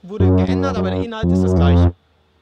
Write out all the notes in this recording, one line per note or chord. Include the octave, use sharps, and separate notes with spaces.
F#2
F#2
F#2
F2
F#2
E2
F2